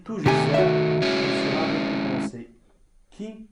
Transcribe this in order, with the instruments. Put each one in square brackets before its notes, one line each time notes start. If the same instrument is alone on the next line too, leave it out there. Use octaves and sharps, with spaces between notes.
[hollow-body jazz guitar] C3 G4 G#5 [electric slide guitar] D#3 A3
[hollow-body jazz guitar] F#4 E5
[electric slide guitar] G#3 C#4 E4